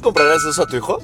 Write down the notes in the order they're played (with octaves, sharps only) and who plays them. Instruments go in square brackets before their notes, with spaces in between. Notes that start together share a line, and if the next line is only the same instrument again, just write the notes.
[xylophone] E6 F#6 C#7 D#7